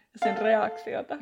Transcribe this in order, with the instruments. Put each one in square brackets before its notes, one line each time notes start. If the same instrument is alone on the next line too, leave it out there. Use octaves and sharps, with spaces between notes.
[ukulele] A4 F5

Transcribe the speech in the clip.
sen reaktiota.